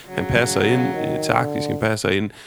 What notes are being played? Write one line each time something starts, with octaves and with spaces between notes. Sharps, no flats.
C#3 F#3
D#3
D3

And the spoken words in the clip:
Han passer ind øh, taktisk, han passer ind,